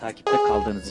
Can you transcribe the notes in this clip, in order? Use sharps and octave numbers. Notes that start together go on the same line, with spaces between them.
G#4